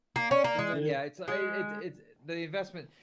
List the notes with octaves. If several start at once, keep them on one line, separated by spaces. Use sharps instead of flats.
A#3
C#4
A#3
G#3
G#3